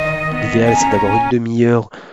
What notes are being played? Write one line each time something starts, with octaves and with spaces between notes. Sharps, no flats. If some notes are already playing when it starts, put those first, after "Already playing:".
Already playing: D#3 D#5
B3
G#5
C#4 A#5
A#5
G#5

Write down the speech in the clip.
L'idéal, c'est d'avoir une demi-heure